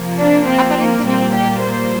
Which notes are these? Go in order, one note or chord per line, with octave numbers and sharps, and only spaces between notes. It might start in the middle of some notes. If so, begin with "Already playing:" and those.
Already playing: C3 F3 A#3
D4
C4
A#3
A#2 G3 A#3 C4
G4
C5